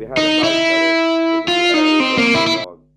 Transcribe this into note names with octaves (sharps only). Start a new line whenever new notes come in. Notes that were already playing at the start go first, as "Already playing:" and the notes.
D#4
E4
F4
D#4
C4
A#3
E4
E4